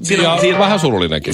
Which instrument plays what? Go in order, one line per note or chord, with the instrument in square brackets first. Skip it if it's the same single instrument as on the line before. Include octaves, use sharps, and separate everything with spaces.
[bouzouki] D3
D5
D#3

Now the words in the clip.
Siinä, ja siinä, vähän surullinenkin.